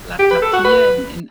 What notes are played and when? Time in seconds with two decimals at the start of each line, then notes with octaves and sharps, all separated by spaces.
0.19 G4
0.30 B4
0.42 A4
0.53 F#4
0.64 B4